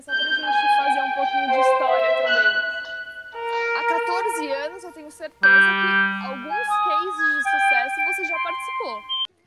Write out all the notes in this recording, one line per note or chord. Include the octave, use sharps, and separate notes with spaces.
G6
G#5
G5
G5
C5
E5
F#6
A#4
G3 G6
G#5
D#6
G#6
G5
D7
C6
G7